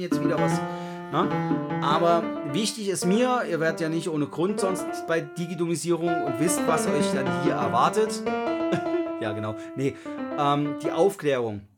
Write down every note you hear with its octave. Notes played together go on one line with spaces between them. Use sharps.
D3
D3
E3
F3
D3
E3
D3
E3
G3
A3
D4
E4
D4
A#3
A3
G3
A3
A#3
D4
E4
F4
F4
E4
D4
C4
A#3
A3
G3
G3
G3
F3
D3
G3
F3
G3
A3
A#3
E4
E4
F4
E4
E4
E4
D4
C4
E4
D4
D4
E4